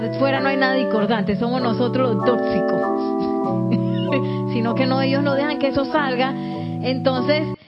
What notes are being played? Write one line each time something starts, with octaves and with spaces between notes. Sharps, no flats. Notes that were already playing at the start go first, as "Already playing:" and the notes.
Already playing: B2 A3 E4 B4 E5
G3 D4 G4 D5
D3 F#3 A3
B2 G3 D4 F#4 A4
A3 C4 F#4 A4 D5
A3 C4 E4 G4
B2 F#3 A3 E4
B2 G3 D4 F#4
B2 F#3 A3 E4
B3 E4 B4
D3 G3 B3 E4
A2 E3 B3
B2 G3 D4 F#4